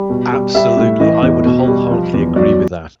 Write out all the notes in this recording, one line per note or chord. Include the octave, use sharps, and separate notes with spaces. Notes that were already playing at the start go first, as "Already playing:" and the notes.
Already playing: G3
B2
G3
G3 E5
A2
E3 D#5
E2
B2
G3
F3
E2
F#3 D5